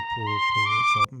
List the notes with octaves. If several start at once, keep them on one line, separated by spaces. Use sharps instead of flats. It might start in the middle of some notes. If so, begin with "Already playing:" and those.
Already playing: A#5
C6
D6